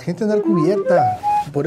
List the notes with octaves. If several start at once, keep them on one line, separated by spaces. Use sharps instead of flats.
G#4
E4
F4
F#4
G4
C5
F#5
G#5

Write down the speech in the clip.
gente andar cubierta. Por